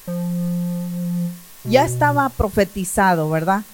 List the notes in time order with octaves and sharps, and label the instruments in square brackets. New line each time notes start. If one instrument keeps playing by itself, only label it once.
[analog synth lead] F3
B2